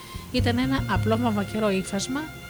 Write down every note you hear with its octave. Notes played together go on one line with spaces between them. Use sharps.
F2
G2
C3
A#2
G#2